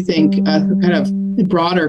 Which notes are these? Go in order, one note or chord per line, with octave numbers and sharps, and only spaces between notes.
G3